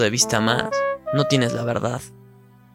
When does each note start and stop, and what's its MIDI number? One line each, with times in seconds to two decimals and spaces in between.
0.22 0.69 57
0.71 0.93 73
1.07 1.43 75
1.44 1.67 74